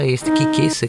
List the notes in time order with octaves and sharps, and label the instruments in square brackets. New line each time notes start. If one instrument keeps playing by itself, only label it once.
[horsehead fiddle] D#4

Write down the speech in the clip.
есть такие кейсы,